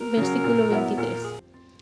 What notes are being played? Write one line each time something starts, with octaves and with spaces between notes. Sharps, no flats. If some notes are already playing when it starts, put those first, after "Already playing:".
Already playing: A#4
C#3 F#3
A#2
F#3 B3 E4
A#2 A#4
G#4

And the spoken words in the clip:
versículo 23.